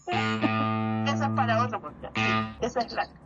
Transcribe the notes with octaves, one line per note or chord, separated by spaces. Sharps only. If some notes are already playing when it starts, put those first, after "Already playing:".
A2
A2
A2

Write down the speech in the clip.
entonces, eso es para otro podcast, sí. Esa es la,